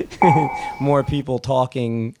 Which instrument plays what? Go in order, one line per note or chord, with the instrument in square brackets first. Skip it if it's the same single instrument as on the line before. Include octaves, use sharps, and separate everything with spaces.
[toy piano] G#5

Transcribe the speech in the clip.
more people talking.